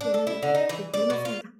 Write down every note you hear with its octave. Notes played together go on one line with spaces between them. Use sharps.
D4
A4
E4
D3
D#4
E3
D5
B2
F4